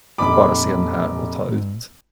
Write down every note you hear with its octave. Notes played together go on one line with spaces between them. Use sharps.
F1 A#1 A4 B5 D6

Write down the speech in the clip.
att bara se den här och ta Mm. ut